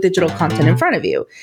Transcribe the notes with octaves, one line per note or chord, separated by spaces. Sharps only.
F#2
G2
G#2
A2
B2